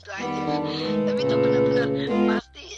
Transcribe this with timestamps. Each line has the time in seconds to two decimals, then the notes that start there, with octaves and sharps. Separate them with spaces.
0.17 D#3 G3 B3
0.46 D3
0.78 G#3 A3 B4
1.18 A#2 C#3 A3
2.07 G#3 B3 F4 A4